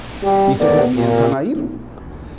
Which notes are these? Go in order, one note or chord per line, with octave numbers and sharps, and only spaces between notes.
G3 G4
D#2 A3 B3 A#4 D5
A#2